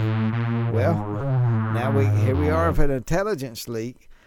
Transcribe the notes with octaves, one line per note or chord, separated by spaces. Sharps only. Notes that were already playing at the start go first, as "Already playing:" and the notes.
Already playing: A2
A#2
G#2
G2
G#2
C#3
C3
B2
A#2
A2
A2
G#2
F2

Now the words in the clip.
Well, now we here we are with an intelligence leak